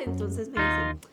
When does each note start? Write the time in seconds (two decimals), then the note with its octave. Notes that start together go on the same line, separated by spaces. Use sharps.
0.06 F#2
0.57 D#2 D#4 F4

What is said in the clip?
Entonces me dicen,